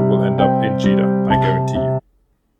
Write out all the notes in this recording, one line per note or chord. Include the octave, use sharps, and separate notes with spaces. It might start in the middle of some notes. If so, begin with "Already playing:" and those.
Already playing: C3 G3
C4 G5
G3
C3 A5
C3